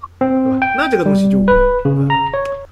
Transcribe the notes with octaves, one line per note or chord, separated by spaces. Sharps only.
C4
G5
G3
B4
C#3
A#5
C#5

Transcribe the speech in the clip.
对吧？那这个东西就，呃，